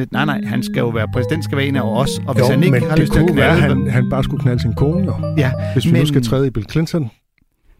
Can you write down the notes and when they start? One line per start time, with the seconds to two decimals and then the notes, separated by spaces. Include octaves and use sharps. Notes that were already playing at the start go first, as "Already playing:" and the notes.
0.14 G#3
0.34 G#3
0.55 G#3
0.74 D3
0.95 G2
1.14 G#2 B4
1.35 G#2
1.55 G#2
1.75 G#3 B4
1.95 F3
2.06 A#4
2.15 G#2
2.36 G#3 C5
2.51 C5
2.56 F3
2.67 C#5
2.77 D3
2.82 B4
2.96 G#3 B4
3.12 A#4
3.16 G#3
3.26 A#4
3.37 F2
3.42 A#4
3.56 G3
3.77 C3
3.97 G3
4.18 C3
4.37 D#3
4.57 E2
4.77 D#3 B4
4.92 C5
4.98 G2
5.08 C#5
5.18 D#3 D5
5.38 G2 E5
5.46 D#5
5.54 D5
5.58 G2 D#5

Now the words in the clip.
lidt, nej, nej, han skal jo være, præsident skal være en af os, og hvis jo, han ikke har lyst til at kunne knalde... være, at han, han bare skulle knalde sin kone, jo. Ja, Hvis vi men, nu skal træde i Bill Clinton.